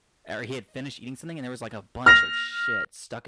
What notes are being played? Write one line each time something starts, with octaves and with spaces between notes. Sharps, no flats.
F6 A#6 F7